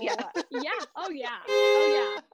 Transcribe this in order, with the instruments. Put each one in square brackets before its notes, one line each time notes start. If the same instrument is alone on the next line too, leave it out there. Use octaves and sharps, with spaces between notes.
[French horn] G#4 [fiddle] C5